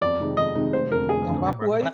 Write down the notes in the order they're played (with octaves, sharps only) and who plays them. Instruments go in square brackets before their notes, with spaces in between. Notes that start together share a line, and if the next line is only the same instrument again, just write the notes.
[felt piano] F2 [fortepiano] D5
[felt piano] C3 D#3 G#3 D#4
[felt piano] F2 [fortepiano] D#5
[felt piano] C3 D#3 G#3 D#4
[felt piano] F1 [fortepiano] C5
[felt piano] F2 D3 [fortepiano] A#4
[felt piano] F1 [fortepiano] G#4
[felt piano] F2 D3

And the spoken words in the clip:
Yang Papua banyak.